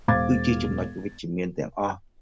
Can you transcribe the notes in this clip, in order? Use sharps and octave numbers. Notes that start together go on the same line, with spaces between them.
E1 C5 F5 D6 G#6 A6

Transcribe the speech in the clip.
គឺជាចំណុចវិជ្ជមានទាំងអស់